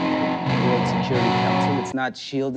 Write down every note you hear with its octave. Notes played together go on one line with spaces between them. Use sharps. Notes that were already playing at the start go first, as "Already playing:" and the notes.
Already playing: F3 C4 D#4
C3 F#3 A#3
A#2 F#3 C#4 F#4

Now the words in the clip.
the World Security Council. It's not Shield.